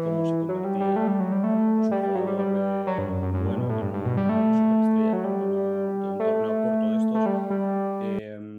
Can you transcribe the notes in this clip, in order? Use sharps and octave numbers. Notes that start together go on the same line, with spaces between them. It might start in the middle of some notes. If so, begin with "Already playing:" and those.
Already playing: E3
F#3
G3
G3
A3
G3
F#3
G3
A3
G3
G3
F#3
G3
G3
F#3
G2
F#2
F#2
F#2
G2
B2
A2
G2
G2
B2
G3
A3
F#3
G3
A3
A3
G3
G3